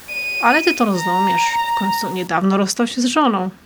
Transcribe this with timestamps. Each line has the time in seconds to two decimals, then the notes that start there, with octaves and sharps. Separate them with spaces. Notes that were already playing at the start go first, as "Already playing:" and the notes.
0.10 D#7
0.97 A#5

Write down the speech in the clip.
Ale ty to rozumiesz. W końcu niedawno rozstał się z żoną,